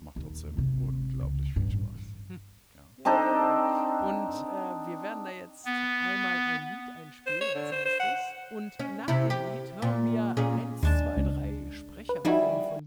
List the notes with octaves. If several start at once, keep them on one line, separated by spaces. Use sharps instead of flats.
D#2 A#2
G#1 C3
C#2
A1 G2
C4 D4 D#4 A4
B3
C5
C#5
D3
C5
C5
F#5
C#4
C3 E4
G4
A#2
A#2 C#4 G#4
D#2 G#3 D4 A5
C#2
B4
F3 G3 D#4 E4 F#4 G#4